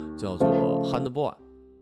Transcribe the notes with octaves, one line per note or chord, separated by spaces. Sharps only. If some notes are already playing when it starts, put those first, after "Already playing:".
Already playing: D#2 D#3
C#3 F3 A3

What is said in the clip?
叫做 “hand boy”，